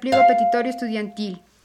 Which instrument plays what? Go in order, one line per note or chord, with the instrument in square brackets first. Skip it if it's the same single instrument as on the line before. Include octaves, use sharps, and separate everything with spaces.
[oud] F5